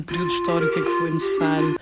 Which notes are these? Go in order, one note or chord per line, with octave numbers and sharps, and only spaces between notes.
F4
G4
A#4
G4
F4
G4
D4
F4